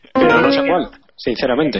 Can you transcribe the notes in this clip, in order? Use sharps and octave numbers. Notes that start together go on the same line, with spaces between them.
C4
F4
A#4
B4
C#4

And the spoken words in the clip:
pero se no sé cuál, sinceramente.